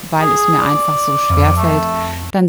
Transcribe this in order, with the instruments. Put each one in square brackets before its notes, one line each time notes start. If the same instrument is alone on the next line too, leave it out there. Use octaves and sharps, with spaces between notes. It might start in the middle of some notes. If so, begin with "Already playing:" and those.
[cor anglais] G#4
D5
[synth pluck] F2
[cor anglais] A3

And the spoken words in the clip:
weil es mir einfach so schwer fällt, dann